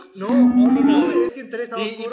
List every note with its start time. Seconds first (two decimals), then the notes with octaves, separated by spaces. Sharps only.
0.29 B3
0.47 B3
0.66 C4
0.76 C#4
0.84 D4
1.02 F4